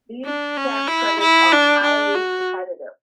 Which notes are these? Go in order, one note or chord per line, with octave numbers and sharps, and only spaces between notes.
D4
C#4
E4
E4
D4
D4
F#4